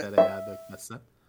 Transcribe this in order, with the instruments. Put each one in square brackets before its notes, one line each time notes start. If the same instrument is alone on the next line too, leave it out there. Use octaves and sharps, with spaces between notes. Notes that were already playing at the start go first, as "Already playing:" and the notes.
[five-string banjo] E5